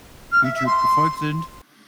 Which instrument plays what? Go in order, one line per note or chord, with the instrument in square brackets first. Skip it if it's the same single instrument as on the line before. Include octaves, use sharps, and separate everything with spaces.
[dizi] F6
E5
E5
C6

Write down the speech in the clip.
YouTube gefolgt sind.